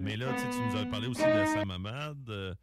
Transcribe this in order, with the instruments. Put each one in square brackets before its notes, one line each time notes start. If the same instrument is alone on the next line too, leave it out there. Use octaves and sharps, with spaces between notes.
[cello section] B3
D#4